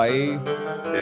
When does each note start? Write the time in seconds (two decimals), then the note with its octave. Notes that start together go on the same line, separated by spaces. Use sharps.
0.07 C#3 G3
0.26 C3
0.45 D3 G3 A3
0.65 D#3
0.84 E3 G#3